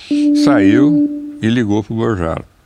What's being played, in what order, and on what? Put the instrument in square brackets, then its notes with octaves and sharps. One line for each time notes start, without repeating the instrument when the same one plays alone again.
[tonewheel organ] D4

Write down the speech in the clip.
saiu e ligou para o Borjalo.